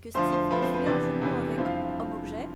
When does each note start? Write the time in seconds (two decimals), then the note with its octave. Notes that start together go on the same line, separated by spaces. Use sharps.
0.14 D2 D3 F3 C5 C6
0.32 C5 C6
0.51 D2 D3 F3 B4 B5
0.62 C4 C5
0.74 B4
0.85 E2 C3 E3 B3 D4 D5
1.22 E2 C3 E3 B3
1.57 G2 F3 C4 E4
1.65 F4 F5